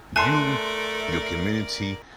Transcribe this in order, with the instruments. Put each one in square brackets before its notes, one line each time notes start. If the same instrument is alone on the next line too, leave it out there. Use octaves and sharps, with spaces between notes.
[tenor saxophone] A3 [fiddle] A#4 D5 [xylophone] G#5 A5 C7 [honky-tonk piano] C6 F#6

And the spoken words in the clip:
you, your community,